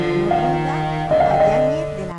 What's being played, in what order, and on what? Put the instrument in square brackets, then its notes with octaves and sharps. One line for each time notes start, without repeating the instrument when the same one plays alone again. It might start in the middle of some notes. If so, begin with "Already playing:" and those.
Already playing: [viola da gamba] D3 F3
[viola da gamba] D#3 [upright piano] F5
[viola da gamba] D3 [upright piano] D#5
[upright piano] F5
G5
D#5